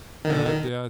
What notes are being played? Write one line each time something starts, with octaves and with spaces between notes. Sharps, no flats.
D#3
D3
D#3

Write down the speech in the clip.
äh, der